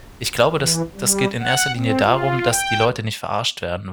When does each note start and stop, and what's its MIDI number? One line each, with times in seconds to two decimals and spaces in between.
0.57 0.82 52
0.95 1.27 55
1.39 1.72 78
1.75 2.00 60
2.04 2.49 65
2.49 2.84 79